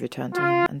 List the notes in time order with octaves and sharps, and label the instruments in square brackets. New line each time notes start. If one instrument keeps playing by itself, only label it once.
[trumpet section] F4